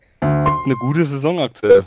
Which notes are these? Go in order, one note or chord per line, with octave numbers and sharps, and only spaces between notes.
D2
C6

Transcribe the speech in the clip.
der hat eine gute Saison aktuell.